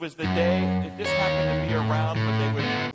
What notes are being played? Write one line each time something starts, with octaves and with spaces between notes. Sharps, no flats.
F#2
D#2 C#5
A2
A2
D3 B3